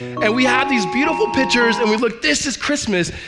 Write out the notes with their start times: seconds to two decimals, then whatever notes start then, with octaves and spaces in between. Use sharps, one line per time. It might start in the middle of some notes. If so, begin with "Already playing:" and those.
Already playing: B2
0.16 D#4 C#6
0.45 F#4 G#5
0.74 F#4
1.04 F3 A#5
1.32 F3 A#5
1.61 G#3 B5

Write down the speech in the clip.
And we have these beautiful pictures, and we look, this is Christmas.